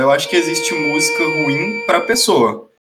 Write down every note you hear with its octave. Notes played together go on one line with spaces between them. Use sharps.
A#4 D7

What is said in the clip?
Eu acho que existe música ruim para pessoa.